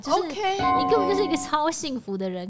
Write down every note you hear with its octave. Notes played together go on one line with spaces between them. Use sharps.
F#2 F#5 C6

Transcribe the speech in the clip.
就是 okay, okay. 你根本就是一个超幸福的人。